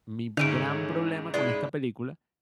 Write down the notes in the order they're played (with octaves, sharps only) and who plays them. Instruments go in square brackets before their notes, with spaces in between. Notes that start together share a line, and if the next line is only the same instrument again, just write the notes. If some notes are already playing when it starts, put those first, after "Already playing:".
[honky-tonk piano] C#2 G#2 [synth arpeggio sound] D3 [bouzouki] A3 C#4 [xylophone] D7 D#7 F7
[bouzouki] G#3 E4 B4 [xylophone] D5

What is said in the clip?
Mi gran problema con esta película